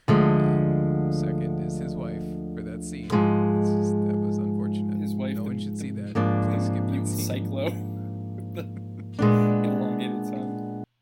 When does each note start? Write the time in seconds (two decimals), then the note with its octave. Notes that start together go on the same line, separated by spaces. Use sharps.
0.08 D2 D3 F3 G#3
3.12 G#2 F3 G#3
6.15 G#2 F3 A#3 D4
9.19 A#2 G#3 B3 D4